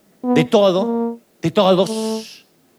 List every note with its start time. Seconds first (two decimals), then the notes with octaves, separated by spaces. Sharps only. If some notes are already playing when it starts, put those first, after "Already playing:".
0.24 B3
0.78 A#3
1.84 A3